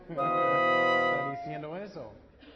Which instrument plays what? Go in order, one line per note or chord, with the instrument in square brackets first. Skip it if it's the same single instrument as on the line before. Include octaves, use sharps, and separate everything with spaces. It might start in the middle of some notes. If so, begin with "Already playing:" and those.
[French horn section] B2 E3 C5 [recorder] F5 [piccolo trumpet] B5 [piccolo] D#6